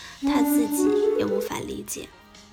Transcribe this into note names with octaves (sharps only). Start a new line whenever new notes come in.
C#4
D4
D4
F#4
G#4
A4
B4
B4